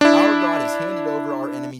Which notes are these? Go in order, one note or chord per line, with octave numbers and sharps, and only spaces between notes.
D4 E4